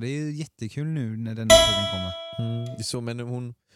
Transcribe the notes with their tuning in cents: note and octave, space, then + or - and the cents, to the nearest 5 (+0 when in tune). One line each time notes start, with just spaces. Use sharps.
E4 +10 B5 +0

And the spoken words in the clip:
Det är jättekul nu när denna tiden kommer. Mm. Så, men hon,